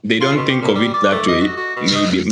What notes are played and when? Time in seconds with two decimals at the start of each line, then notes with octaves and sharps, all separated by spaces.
0.21 F4
0.36 B2
0.49 G4
0.62 A#2
0.75 G3
0.94 D5
1.12 A3
1.28 D#5
1.40 F#4
1.57 F#4
1.76 B2
1.94 D#4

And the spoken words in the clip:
they don't think of it that way. Maybe